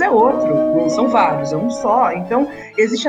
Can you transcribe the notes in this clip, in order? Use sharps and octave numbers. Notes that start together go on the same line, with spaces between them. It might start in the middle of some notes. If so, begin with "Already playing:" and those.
B2 D#4 F#4
C#4 C#5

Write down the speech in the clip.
é outro, não são vários, é um só. Então, existe